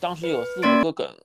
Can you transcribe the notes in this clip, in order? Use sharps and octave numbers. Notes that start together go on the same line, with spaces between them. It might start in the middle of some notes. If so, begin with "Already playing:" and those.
B4
A#3 C#4 D5 C6 A6 D7